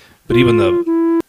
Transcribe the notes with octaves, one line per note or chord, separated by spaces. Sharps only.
F4
E4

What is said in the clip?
but even the,